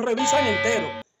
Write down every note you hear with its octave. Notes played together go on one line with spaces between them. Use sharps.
C#5 A5